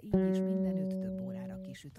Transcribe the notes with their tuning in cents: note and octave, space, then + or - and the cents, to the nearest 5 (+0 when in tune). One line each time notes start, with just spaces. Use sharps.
F#3 +35